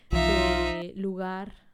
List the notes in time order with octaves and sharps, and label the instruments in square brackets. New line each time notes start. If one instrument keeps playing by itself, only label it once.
[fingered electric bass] B1 E3 F3 [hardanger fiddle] D#4 E5 [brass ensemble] F4